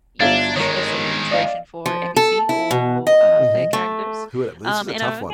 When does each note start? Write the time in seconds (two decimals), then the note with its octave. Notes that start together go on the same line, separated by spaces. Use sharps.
0.20 G1 D4 F4 E5 F5 G#6 A6
0.56 D#3 G#3 A#4 C#5
1.31 D5 D#5 F5
1.86 F3
2.16 A4
2.49 E4
2.71 B2
3.07 D#5
3.73 A3